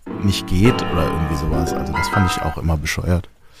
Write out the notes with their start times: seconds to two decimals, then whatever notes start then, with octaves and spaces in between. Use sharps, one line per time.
0.06 F#2 A2
0.65 A1 F#2 A3 E6 F7
1.51 C3 F4 F#4
1.67 G3
1.93 A#5 B5 F6 B6 C7
2.13 F#5 A#5 D#6 E6 G6